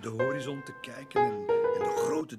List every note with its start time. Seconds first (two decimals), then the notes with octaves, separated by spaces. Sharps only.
0.19 C5
1.16 G#4
1.49 A#4
1.64 B4
1.81 G#4
1.96 A#4